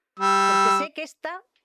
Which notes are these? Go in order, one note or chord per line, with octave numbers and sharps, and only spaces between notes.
G3 E6